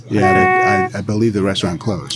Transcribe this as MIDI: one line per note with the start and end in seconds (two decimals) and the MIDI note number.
0.20 0.85 66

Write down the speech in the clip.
I Yeah, I, I believe the restaurant closed.